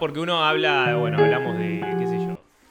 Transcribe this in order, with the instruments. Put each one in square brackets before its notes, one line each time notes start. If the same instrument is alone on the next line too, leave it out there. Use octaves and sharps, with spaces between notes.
[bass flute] F#4
[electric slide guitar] D#3 D5 F5
[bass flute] E4 [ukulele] G#4
[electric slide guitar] F3
[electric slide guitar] F3 F#5 G#5 [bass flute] G4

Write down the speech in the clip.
Porque uno habla, bueno, hablamos de, qué sé yo,